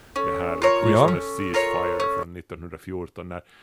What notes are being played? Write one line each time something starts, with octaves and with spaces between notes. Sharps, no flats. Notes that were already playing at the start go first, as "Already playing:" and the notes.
C#4 A4
F4 A#4 C#5
G#4
C#4 A4
F4 A#4 C#5
C#4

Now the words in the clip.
det här Christmas ja. ceasefire från 1914 när,